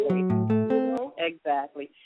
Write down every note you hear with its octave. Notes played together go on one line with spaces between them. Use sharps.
F#3
A2
A3
C4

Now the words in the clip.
with you. You know, exactly.